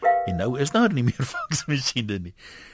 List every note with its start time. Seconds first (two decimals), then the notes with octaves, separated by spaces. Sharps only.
0.02 G4 A#4 B4 E5 F5 G5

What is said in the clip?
En nou is daar nie meer faksmasjiene nie.